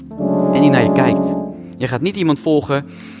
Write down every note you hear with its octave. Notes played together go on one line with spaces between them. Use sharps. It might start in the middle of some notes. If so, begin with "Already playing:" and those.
C#3 F#3 G#3 A3 C#4 D4